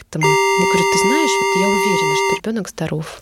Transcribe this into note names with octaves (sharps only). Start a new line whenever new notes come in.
G4 A#5 C7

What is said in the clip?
этому. Я говорю, ты знаешь, вот я уверена, что ребенок здоров.